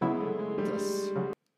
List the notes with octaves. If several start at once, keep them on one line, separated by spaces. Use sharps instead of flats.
C#3 F#3 G#3 B3 E4
A3
G#3
G3
C#3 F#3